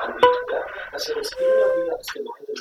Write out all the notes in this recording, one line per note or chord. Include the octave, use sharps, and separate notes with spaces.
B4 B5
C5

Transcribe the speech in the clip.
Anbetung, ja? dass wir uns immer wieder als Gemeinde